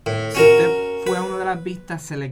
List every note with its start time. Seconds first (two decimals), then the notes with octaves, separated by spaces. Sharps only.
0.06 A2
0.35 C#4 F#4 A#4
1.07 B4